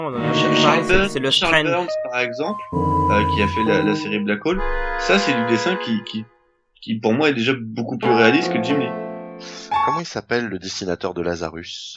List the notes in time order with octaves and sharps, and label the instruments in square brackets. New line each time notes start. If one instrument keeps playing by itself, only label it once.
[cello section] A2 D3 D#3 A#3 D#4 F#4
[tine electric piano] D#5
[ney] C6
[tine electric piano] F2 D3 D#3 [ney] B5
[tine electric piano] D#3
[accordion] A#3 F4 G#4 B4
[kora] A3 B3 C#4
[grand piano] F3
[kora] A3 E5
[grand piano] G#5 A5 C#6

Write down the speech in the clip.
On en a beaucoup parlé. c'est- Burns, C'est le Charles. Burns, par exemple, euh, qui a fait la, la série Black Hole. Ça, c'est du dessin qui, qui, qui, pour moi, est déjà beaucoup plus réaliste que Jim Lee. Comment il s'appelle le dessinateur de Lazarus?